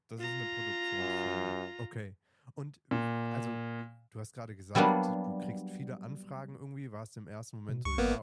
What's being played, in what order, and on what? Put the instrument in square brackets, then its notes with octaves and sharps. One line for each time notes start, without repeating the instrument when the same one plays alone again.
[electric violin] F4 A#5
[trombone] F#2
[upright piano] A#2
[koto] F#3 G3 A#3 B3 D4
[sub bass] B2
[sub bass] C#2 [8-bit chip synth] C#6
[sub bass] G#1 [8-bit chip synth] A#3 B3